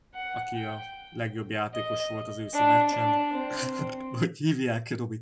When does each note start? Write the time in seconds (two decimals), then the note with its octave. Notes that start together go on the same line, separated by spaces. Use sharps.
0.15 F#5
0.54 G5
1.74 D#5
2.53 D4
2.93 D4
3.33 C4
3.73 C4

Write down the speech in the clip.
aki a legjobb játékos volt az őszi meccsen, hogy hívják, Robi?